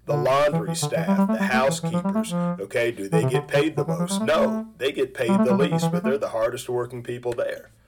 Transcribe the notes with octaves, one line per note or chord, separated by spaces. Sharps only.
D3
E3
E3
D3
E3
G3
G3
A3
G3
A3
E3
E3
F3
G3
A3
F3
E3
C3
D3
D3
D3
E3
F3
G3
A3
A3
G3
A3
G3
F3
E3
E3
F3
A3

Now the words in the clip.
the laundry staff, the housekeepers. Okay, do they get paid the most? No, they get paid the least, but they're the hardest working people there.